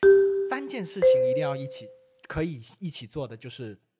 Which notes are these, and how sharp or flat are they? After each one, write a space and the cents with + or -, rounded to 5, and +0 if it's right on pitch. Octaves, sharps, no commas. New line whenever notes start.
G4 +5
C5 -20